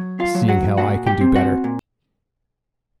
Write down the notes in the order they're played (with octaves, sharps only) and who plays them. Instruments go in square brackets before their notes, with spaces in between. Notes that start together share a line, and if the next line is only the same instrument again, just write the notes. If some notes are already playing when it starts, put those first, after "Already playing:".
Already playing: [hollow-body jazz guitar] F#3
F4 F5
F#3
F#4 F#5
A#2 F#4 F#5
G4 G5
C4
F#4 F#5
A#2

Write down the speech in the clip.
seeing how I can do better.